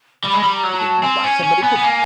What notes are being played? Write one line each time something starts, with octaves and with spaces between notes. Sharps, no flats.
G3 B5
G#3
G3
A#5
F#3
A5
C4 G#5
C#4
C#4
B3
B3
A#3